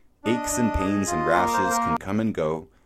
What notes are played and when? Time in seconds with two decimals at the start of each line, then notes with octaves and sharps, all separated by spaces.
0.24 D4 D#5
0.53 D4
0.79 G#4
1.07 F4
1.34 A#3 A#4
1.53 C5
1.62 A#3
1.70 A#4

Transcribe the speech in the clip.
Aches and pains and rashes can come and go,